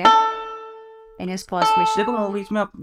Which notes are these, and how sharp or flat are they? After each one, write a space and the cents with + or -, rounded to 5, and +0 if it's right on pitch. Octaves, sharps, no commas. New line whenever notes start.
A4 +15
A4 -5